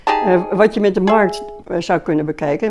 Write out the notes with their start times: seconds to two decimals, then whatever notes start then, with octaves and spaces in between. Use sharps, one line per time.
0.07 D#4 G4 G#4 A5
1.07 G#4 E5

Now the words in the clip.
uh, wat je met de markt uh, zou kunnen bekijken.